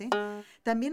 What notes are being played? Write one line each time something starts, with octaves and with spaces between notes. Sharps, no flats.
G#3